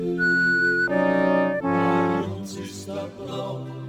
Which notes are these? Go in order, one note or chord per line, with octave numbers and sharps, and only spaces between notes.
F#6
F#3 C#4 D#4 D5
F3 C#4 F4 A4